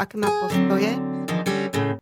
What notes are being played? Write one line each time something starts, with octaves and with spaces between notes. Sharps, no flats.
G#4 G#5
D3 F#3 C4
E2 D3 D#3 F3
D3 G3 C#4 F#4
D#2 A2 C#3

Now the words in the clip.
aké má postoje.